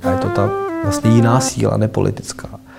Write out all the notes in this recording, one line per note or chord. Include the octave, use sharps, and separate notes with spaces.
C4
F4
G4
E4
D4
D4
C4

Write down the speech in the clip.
a je to ta vlastně jiná síla, nepolitická.